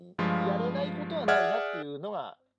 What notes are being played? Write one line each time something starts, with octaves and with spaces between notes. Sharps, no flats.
G2 F3 G#3 F4
G#4 D5 E5 F#5 F6 G#6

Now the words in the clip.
やれないことはないなっていうのが、